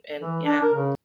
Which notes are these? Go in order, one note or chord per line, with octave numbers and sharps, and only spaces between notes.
E3
D4
A#4
C#3